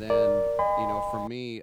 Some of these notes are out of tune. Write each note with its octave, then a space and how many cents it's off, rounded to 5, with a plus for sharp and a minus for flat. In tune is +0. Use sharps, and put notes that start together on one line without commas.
A#4 +0 D5 -10
D#5 -35 G#5 -40 B5 +35